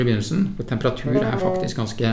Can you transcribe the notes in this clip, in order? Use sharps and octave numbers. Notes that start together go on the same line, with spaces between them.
D3
G#3
A3
G3
F#3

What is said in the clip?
i begynnelsen. For temperatur er faktisk ganske